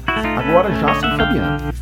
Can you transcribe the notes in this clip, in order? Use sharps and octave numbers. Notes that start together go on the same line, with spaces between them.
E4 F#4
A3
D#4 F4
C#4 A4 B4
A3
D3 C#5 D#5
E5 F#5
D3
F5 G5
D3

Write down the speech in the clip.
Agora já sem Fabiano